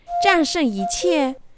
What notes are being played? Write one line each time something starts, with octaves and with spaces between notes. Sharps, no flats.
F5
F5
C5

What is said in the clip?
战胜一切，